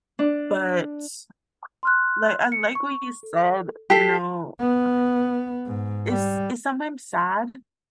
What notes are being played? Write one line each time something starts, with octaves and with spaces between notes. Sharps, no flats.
D4
C6 F6 F#6
C#7
C#6
A4
G4 A4 A5 B6 C7
B3
G#2
G3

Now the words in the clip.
But like I like what you said, you know, it's it's sometimes sad